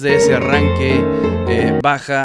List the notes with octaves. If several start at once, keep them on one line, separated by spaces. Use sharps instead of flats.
A#4 C#5
C#3 A3 C#4
C5
C#5
F2 A4 C5
D#3 A3 C#4
F2 A4 C5
F#4 A#4
D#3 A3 C#4